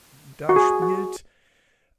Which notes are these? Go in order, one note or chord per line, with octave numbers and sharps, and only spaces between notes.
F#4
G#4
F#4